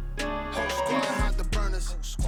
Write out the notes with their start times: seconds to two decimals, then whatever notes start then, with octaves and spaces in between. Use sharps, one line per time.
0.17 A3 D4 G#4
0.54 F3 B4 C#5 D5 G5
0.77 C#5 A#5
0.90 D#3 G3 B3 C4
1.11 G#3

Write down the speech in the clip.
Whole squad hide the burners.